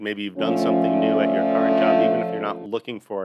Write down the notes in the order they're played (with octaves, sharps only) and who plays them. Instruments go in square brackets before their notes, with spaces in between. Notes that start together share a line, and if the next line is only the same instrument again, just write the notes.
[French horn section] D3 F3 A3 [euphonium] C#4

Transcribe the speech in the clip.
Maybe you've done something new at your current job, even if you're not looking for